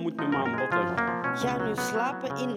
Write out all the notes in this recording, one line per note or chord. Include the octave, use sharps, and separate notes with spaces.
F3 D#4
F#2 A#4
A#4
G#3 G#4
F3 F4
F#2
A#3
F3
B2 C#4
C#2
F#3
F#3 B3
F#3
F#3
C#3